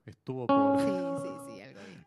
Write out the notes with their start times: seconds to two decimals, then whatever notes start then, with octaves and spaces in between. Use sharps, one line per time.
0.49 C#4